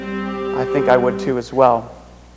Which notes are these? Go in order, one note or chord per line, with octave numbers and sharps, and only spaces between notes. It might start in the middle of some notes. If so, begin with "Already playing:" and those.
Already playing: G3 C4
G4
G3 C4